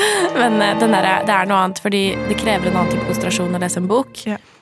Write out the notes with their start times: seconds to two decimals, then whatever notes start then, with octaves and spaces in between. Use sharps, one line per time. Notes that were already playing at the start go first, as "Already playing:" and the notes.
0.16 D#3 E3 B4 D5 D#5 A5
2.05 D2 A#2 C5